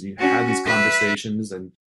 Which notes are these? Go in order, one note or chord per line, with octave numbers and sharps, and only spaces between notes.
C#4 F#4
B4 E5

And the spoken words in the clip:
and you've had these conversations and